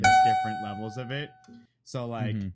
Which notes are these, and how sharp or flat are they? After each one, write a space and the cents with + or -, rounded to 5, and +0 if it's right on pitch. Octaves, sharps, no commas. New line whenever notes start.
F#5 +30